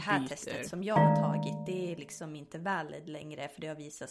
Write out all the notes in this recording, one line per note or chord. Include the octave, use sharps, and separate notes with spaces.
D#3 G#3 A3 D5 F5 A#5